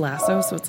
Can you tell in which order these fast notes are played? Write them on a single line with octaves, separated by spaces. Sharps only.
F#5 C#6 C#5 E5